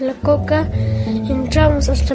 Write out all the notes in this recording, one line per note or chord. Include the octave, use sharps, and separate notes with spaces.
G2
F#2
F1
A2
A3
D#2
A1
C#2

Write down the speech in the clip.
la coca, entramos hasta